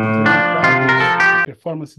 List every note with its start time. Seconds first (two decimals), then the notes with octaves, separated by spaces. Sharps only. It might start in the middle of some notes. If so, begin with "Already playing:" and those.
Already playing: A2
0.26 F3 D4
0.63 C3 F4
0.89 A#4
1.00 F3 A4
1.20 G4